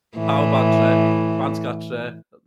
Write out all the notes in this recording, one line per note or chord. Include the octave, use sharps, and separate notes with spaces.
A2 E3